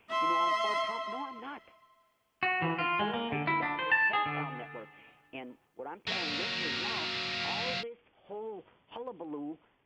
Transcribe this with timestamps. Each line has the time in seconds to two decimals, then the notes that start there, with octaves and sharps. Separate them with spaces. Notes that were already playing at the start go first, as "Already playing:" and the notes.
0.10 E5 C6
2.43 F#4
2.62 E3
2.78 F4
2.99 G#3
3.14 A#3
3.32 D3
3.47 E4
3.63 D4
3.79 C5
3.92 A5
4.13 G#4
4.26 D3
6.08 F#3 A#3